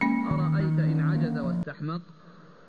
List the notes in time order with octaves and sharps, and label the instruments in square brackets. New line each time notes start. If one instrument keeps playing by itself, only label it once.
[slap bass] G#3 [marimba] A#3 C#4
[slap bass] D#3
D#3
C#4
A#3
F3